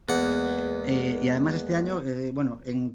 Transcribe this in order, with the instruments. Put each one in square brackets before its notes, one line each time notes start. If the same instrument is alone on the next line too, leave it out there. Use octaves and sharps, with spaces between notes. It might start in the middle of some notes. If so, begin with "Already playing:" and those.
[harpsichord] E2 F#5 [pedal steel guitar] G#3 A#3 B3